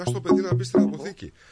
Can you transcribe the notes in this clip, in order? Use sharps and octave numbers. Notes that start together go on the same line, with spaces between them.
B2
G#3 C#4 F#4
B2
G#3 C#4 F#4